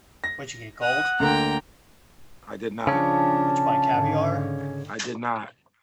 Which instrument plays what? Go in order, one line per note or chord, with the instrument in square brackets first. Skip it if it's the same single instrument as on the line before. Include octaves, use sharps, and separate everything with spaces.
[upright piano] A#6
[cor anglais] F#5 [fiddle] D#6
[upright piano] D2 D3 A#3 [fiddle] G5 A#5
[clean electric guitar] C#3 C#4 [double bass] F3 D4 [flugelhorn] A5
[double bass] G#2 D3